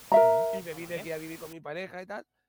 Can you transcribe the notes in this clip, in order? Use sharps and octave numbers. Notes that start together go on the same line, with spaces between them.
A#4 E5 A#5